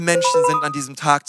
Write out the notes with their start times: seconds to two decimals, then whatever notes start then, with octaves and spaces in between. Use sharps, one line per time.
0.15 C5
0.24 B5
0.34 B4
0.44 B5
0.54 D#6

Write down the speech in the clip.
Menschen sind an diesem Tag